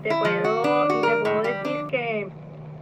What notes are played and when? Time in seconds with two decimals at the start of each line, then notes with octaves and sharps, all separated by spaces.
0.10 E4
0.25 F3
0.44 F#4
0.64 D4
0.89 F#4
1.03 A#4
1.25 A2
1.44 G3
1.65 D4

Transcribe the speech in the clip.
te puedo y te puedo decir que,